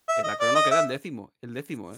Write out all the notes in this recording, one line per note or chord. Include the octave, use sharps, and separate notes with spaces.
E5
D#5
D5
D#5
E5